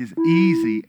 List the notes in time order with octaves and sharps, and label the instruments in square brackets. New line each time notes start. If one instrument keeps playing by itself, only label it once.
[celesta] E4